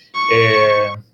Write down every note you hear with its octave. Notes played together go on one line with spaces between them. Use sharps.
C#6